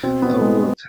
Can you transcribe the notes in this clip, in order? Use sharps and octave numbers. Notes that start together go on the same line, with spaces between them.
B2 C4
B3
G#3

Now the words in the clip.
Вот.